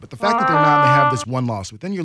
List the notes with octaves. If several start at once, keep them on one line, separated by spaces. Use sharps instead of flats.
A#3
C4
D4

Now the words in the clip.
But the fact that they're not and they have this one loss, but then you're